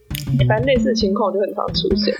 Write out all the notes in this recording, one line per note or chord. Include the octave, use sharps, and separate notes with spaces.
D3
C#3
B2
C#3
D3
A3
G#3
E3
F#3
G#3